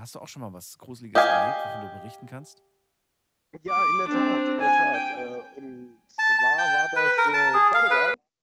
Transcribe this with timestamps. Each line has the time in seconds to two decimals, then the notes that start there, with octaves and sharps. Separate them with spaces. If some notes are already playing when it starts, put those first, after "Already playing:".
1.15 G4 D#5 F5 G#5
3.69 D6
4.08 C4 D4
4.60 G#5
4.94 G5
6.19 A5
6.39 A5
6.58 G5
6.96 B4
7.18 A#4
7.33 A5
7.54 G#4
7.74 F5
7.90 B4